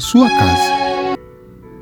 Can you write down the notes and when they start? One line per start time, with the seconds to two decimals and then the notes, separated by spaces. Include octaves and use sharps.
0.22 C#4 F#4 G#5